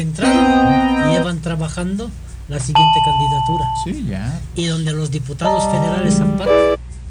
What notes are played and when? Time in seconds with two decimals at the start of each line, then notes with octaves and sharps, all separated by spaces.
0.22 B3 C4 D#5 G5 A#5
2.75 A5 F#7
5.44 G3 D#5 A5 A#5
6.04 D#3 F#3 G#3
6.46 E4 G#4 B4 D5